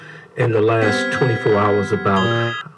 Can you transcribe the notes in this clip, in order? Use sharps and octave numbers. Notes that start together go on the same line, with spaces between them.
G3 B3 C4 F6 G#6 B6
A#2 D#6 G#6 G7